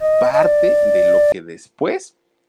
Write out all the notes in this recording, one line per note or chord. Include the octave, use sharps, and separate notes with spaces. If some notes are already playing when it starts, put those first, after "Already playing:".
Already playing: D#5
D#5
D5